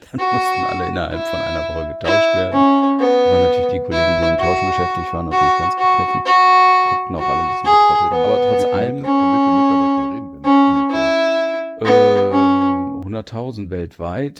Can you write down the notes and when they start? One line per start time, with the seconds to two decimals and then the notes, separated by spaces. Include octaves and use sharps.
0.19 F#4
1.12 E4
2.05 E4
2.52 C#4
2.99 B3
3.92 E4
4.39 F#4
5.31 F#4
5.78 F#4
6.25 F#4
7.18 F#4
7.65 G#4
8.11 B3
9.04 C#4
10.44 C#4
10.90 E4
11.85 B3
12.31 C#4